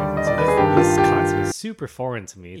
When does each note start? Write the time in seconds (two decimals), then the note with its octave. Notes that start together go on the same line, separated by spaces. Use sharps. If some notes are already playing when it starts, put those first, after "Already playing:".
Already playing: D#2 D3 G3 D5
0.17 D#5
0.27 D5
0.38 B4
0.48 G#4
0.57 G1 G2 D#3 G4
0.77 F4
0.98 G4